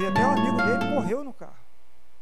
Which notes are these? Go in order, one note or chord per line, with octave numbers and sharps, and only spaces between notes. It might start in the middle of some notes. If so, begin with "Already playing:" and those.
Already playing: C#5
G2
A2 A5
A#2 C#5
F5
A4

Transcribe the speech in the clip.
E até o amigo dele morreu no carro.